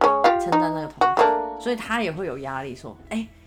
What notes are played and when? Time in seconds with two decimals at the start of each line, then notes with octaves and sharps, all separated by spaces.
0.01 G#3 C#4
0.24 F4 G4 F5
0.52 D#4
1.01 F#4
1.17 A3 A#3 D4